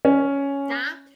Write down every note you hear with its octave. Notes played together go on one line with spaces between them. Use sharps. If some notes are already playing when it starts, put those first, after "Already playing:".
C#4